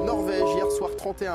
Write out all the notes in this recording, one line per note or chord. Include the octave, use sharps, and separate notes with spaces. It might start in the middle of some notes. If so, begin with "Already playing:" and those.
Already playing: D#4 G#4 C#5 E5 B5
D#4
G#4 C#5 E5 B5
G#4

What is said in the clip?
Norvège hier soir 31